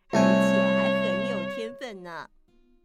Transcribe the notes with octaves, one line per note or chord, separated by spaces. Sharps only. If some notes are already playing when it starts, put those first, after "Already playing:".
C2 A3 C#5 G#5